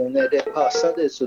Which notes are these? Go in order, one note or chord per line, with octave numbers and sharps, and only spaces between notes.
G6
A4
F#5
A#4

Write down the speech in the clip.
och när det passade så